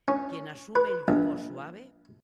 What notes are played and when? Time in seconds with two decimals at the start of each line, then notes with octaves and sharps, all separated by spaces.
0.08 C#4
0.75 B4
1.08 A#1